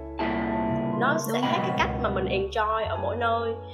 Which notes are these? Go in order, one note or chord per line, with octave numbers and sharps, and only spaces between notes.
C2 A#2 E4 G#4 A5
G#2 B2 B3 G5 B5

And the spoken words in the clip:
Nó sẽ Đúng khác rồi. cái cách mà mình enjoy ở mỗi nơi.